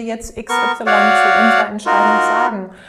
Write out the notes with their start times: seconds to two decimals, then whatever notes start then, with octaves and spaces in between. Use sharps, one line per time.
0.49 B3 A#4 C#6
0.86 F#4 C#5 D5 F5 F#5
1.86 D#4 F4 F#4 A#4